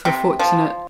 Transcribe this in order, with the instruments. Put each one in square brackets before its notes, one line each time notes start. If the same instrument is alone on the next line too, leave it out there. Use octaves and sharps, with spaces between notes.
[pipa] C3
F3